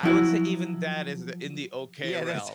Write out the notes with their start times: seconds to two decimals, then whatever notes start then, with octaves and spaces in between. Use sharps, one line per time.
0.03 F3 F#3 E4 F#4